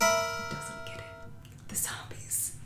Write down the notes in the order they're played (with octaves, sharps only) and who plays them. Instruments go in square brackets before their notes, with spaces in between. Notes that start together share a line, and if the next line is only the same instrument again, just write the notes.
[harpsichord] A#4 E5 B5